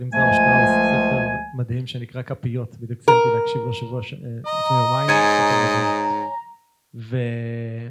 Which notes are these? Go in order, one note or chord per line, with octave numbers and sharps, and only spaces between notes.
C#2 F3 G#3 A3 G#5
A#4
D#5 A#5
G#2 C#5 G#5 A5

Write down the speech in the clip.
עם זוהר שטראוס ספר מדהים שנקרא כפיות בדיוק סיימתי להקשיב לו שבוע ש... אה, לפני יומיים ספר מדהים.